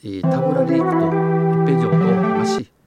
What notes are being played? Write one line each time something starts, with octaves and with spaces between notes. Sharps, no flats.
E3 C4
E4
F#4
E4
G4
E3
F#3
A3
A3